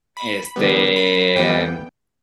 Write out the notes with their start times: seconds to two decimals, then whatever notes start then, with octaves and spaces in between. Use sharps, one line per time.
0.17 B5
0.56 E2 D3 G3 B3
0.96 B5
1.36 F2 E3 G3 B3 G5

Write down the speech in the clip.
este,